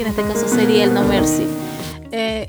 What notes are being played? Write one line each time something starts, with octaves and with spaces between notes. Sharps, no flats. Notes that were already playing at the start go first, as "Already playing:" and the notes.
Already playing: G#3
G#3
A#3
B2 B3
A#3
A#3
B2 B3
D3 D4
D#3 D#4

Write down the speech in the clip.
en este caso sería el No Mercy. Eh,